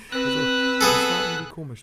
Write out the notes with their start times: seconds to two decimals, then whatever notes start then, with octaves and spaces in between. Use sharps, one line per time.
0.12 C4 B4 E6 F#6
0.81 B3 G#4 A4